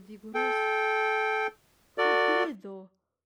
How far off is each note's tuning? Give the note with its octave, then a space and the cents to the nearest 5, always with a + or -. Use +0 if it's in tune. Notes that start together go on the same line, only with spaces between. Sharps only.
A4 -25 G5 +0
F#4 -15 A4 +45 D5 -5